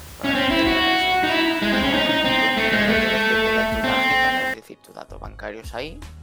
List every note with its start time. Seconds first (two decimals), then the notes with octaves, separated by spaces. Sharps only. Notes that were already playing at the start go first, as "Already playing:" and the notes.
0.24 C#4
0.35 C4
0.51 E4
0.67 F#4
1.23 D#4
1.29 E4
1.62 G#3
1.73 C4
1.83 C#4
1.94 D#4
2.09 D#4
2.25 C4
2.57 A3
2.72 G#3
2.88 A3
3.84 C4